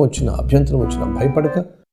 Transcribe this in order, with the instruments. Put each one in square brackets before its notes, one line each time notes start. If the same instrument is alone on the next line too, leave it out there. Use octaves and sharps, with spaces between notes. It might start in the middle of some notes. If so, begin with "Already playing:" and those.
[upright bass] B1 E3
[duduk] B3 [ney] E4
[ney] G5
[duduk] C5 [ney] D5